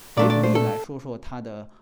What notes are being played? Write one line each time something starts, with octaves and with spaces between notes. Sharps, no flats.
A#2 A3 D4 D5
D5
C5
A4